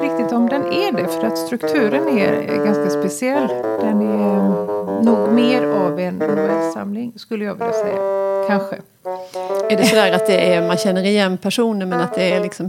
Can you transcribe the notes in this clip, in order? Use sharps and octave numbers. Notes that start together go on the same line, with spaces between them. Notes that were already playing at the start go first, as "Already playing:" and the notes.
Already playing: E3
F#3
F3
F3
E3
D#3
D3
C#3
C#3
D3
D3
C3
B2
A2
G2
G#2
A2
G#2
G2
G#2
G#2
G2
G#2
C#3
D3
D#3
D3
D#3
E3
A#3
A3
G#3
G3
F#3
F#3
G3
A3
B3
A3
G#3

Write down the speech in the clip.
riktigt om den är det. För att strukturen är ganska speciell. Den är eh, nog mer av en novellsamling, skulle jag vilja säga. Kanske. Är det sådär att det är, man känner igen personen men att det är liksom